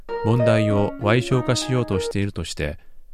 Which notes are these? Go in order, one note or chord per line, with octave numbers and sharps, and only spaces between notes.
A#4
D#5
C#4
F4
D#4
G#4
A#4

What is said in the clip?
問題を矮小化しようとしているとして